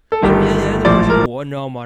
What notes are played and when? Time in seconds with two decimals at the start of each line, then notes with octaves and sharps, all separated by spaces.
0.12 A4
0.22 G1 G2 D#3 G4
0.85 A#1 A2 F3 D5
1.10 A#4